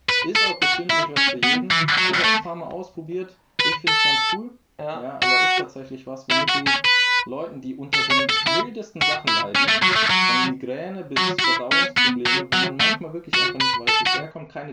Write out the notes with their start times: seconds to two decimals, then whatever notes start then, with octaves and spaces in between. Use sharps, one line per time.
0.09 B4
0.36 A4
0.63 F#4
0.90 E4
1.17 C#4
1.43 B3
1.71 E3
1.98 F#3
2.25 A3
3.60 B4
3.88 A4
5.23 F#4
6.31 E4
6.48 F#4
6.67 C#4
6.85 B4
7.94 A4
8.11 C#5
8.30 A4
8.47 E4
9.02 F#4
9.28 E4
9.55 C#4
9.68 A3
9.82 F#3
9.96 A3
10.10 F#3
11.17 F#3
11.39 F#4
11.44 E4
11.72 C#4
11.98 B3
12.26 F#3
12.53 F#3
12.80 A3
13.34 F#4
13.61 B4
13.88 A4
14.06 F#4